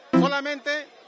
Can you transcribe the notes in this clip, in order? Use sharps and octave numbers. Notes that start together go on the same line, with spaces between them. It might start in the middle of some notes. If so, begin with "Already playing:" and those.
F3 C4 E4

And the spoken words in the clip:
solamente